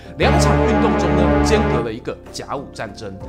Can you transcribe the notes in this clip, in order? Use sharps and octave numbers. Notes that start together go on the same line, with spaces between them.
D2 D3 G#3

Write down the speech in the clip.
两场运动中呢，间隔了一个甲午战争。